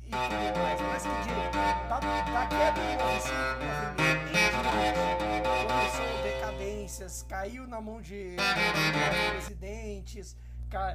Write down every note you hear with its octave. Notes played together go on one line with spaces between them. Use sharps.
B2
G#2
F2
G2
G2
F2
G2
G2
G2
G2
G#2
B2
C3
D3
C3 D#3
F3 G#3
B2
B2
G#2
F2
G#2
B2
B2
C3
G3 B3
F3 G#3
D#3 G3
D3 F3
F3 G#3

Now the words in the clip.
e tudo mais. Mas que de, da, da queda em 95, 96 em diante começou decadências, caiu na mão de, de maus presidentes,